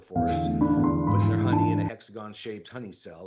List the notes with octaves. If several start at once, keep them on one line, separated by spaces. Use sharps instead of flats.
E2 F5
D3
A3
D4 B5
E2
C6
D3
G#2 B5
E3
G#3
D4 A5